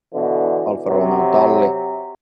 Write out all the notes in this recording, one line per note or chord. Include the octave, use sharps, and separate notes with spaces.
B2 D3 E3
C3 F#3